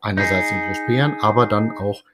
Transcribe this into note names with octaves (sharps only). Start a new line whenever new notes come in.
D#4 G#4